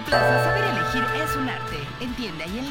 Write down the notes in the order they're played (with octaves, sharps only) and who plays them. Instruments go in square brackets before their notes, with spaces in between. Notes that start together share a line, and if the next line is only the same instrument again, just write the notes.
[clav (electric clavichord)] B2 [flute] A4 [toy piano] D5 E5 F5 [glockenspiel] G6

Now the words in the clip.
plaza, saber elegir es un arte. En tienda y en